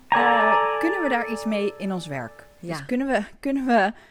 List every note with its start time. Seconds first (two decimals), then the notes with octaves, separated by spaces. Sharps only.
0.12 A4 D5 G#5 A#5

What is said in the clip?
Uh, kunnen we daar iets mee in ons werk? Ja. Dus kunnen we, kunnen we